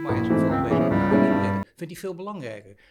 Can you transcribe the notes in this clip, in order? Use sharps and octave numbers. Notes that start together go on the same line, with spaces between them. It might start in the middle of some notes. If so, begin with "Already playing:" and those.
Already playing: E4
A#1
G#2 E3 A3 C4
C#2 C4
B2 E3 G#3 C#4 E4
F3
C#2 G3
B2 G#3 C#4 E4
G2